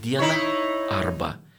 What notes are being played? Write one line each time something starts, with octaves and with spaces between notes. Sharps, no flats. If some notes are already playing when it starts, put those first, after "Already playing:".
D#4 E4 C#5